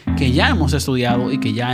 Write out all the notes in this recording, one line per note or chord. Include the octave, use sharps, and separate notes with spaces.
E2 A3 C4
G#3 C4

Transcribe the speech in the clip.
que ya hemos estudiado y que ya